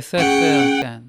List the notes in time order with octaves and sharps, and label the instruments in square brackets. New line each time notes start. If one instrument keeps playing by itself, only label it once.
[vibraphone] C#4 G#4 [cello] F#5 G5